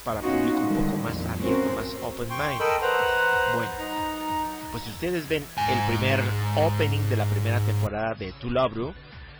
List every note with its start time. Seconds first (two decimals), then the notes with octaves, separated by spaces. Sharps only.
0.19 B3 C#4 D#4 F4 F#4
0.62 G#2 D3 D#3 G3
1.10 F2 A#2
1.41 A#3 C4 C#4 F#4 A#4 C5
2.30 G5 C6 C#6
2.60 A4 A#4 D#5 G5 B5 E6
2.82 B4 C5 F#5 A#5
3.78 D#4 A#5
5.58 G#2 G#5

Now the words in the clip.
para público un poco más abierto, más open mind. Bueno, pues si ustedes ven el primer opening de la primera temporada de Tulabru,